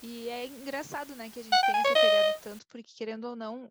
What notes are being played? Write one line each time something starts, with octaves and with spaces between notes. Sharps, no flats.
F#5
G5
G#5
C#5
D#5